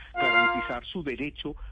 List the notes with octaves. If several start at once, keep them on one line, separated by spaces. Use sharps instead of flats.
A#3 F4 F5